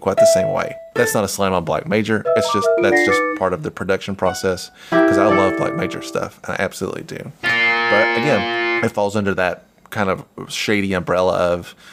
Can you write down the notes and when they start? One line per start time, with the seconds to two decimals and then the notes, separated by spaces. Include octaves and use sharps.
0.17 E5
0.96 A4
2.25 B4 D#5 E5 E6
2.45 A#5 D6
2.62 A#4 E5 F6
2.77 F4 A4 D7
2.89 D4 F4 D5 F#5 A#6 C7
3.07 D#4 B4 D6 A6 C#7
4.26 F#5
4.92 E4 G4 A#4
5.29 A4 D5
7.44 F4 A#4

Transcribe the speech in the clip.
quite the same way. That's not a slam on Black Major. It's just that's just part of the production process because I love Black Major stuff. I absolutely do. But again, it falls under that kind of shady umbrella of